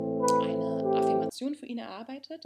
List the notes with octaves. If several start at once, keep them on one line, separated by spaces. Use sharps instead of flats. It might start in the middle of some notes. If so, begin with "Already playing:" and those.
Already playing: A2 E3 A3 C4
B4
G4